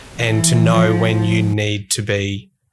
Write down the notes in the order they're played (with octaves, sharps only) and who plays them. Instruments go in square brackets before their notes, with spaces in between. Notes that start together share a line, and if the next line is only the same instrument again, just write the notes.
[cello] E3
F3